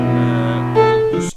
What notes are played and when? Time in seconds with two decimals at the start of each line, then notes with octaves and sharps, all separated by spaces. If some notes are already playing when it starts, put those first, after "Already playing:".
Already playing: B1 B2 B3 E4
0.76 A4
1.13 F3